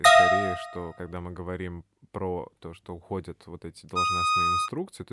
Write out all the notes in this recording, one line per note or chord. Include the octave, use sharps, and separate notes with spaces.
E5 F5 D#6 A#6
D#6